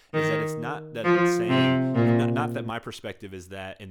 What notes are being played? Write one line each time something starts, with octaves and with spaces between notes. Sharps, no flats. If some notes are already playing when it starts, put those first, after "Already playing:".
D#3
F3
C3
A#2